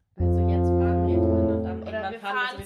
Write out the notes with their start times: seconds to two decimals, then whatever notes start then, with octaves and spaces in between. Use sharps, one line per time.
0.20 F2 F3
1.09 A2